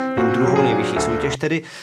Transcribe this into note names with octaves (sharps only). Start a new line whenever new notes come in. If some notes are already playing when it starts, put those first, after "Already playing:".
Already playing: C4
A#2 F#4
F#3 G4
G#4
D4
D2 A4